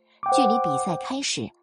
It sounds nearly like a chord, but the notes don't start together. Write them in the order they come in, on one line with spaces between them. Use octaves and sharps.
D6 G5 F#5 C5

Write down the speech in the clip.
距离比赛开始